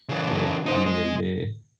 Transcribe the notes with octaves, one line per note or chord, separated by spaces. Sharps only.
C#3 E3
D#4 C5
G#3